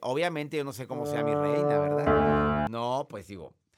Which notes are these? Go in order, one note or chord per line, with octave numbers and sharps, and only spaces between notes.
D3
D2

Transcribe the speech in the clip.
Obviamente yo no sé cómo sea mi reina, ¿verdad? No, pues digo,